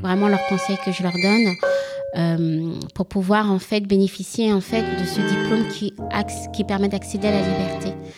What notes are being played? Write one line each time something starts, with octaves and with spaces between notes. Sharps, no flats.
C#5 G5
C7 D7
C#5
E2 F#4 G4
D#3 G#3 G4 A4 G6
F1 G#4 F5
F#2 D#3 G4 E5